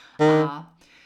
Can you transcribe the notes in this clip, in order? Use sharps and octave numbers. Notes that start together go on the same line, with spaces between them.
D#3